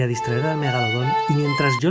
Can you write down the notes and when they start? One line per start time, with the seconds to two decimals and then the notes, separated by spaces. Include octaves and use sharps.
0.14 A4
0.62 F#5
1.02 A4
1.47 C6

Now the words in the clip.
a distraer al megalodón y mientras yo